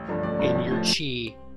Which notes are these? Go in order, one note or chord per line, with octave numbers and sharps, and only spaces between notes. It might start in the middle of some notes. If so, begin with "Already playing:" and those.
Already playing: A1
G2 D3 F3
A1 D5
G2 D3 F3
A1
A2 F3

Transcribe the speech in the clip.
in your chi.